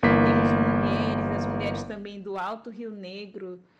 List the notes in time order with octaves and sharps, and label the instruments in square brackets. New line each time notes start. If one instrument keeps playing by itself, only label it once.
[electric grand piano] G1 E3 A#3 B6